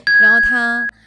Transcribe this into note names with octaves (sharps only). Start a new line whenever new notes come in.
G#6